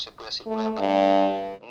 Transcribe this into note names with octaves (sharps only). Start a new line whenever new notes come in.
A3
G2